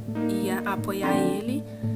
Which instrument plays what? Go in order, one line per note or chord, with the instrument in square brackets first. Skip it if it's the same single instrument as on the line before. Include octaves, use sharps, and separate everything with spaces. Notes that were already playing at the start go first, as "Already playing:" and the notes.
[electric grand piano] A#3 D#4
[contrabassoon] F2 [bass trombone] D3 [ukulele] F4 G4